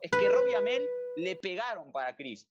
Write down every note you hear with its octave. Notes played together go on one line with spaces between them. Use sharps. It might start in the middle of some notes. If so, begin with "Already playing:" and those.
B4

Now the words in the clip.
Es que Robbie Amell le pegaron para Chris.